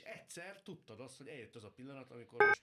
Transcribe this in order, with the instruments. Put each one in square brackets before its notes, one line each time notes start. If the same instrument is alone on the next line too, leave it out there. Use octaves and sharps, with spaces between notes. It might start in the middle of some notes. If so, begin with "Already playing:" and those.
[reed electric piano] G#4 [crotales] G6 C#7